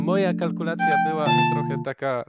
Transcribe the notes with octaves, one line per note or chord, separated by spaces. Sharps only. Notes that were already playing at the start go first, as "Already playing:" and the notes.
Already playing: F3 A3 D4
G5
C3 D#3 A#3 F4 A5